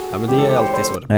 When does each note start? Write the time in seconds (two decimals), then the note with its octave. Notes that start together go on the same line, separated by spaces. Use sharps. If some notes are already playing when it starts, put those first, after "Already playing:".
Already playing: F#4 G#4 A4
0.28 C#3 E3 G#3 C4 G4
0.38 A4
0.48 G4
0.59 C5
0.73 C5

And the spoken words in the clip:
Ja men det är alltid så det blir.